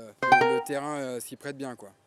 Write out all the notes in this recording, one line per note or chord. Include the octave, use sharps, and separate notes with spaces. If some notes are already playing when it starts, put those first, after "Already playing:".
C5
G5
A#4